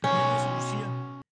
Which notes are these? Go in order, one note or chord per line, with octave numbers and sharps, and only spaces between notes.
B2 C#4 C#5